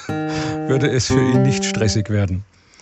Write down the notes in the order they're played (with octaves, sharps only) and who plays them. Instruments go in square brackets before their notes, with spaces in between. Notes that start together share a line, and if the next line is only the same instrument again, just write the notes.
[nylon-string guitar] D#3
C3
G3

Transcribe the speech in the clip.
würde es für ihn nicht stressig werden.